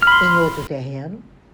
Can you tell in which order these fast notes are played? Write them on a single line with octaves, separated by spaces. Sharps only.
F6 B5 C6